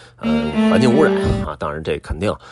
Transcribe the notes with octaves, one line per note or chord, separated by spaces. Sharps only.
A#3
A3
G3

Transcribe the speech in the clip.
呃，环境污染啊，当然这肯定，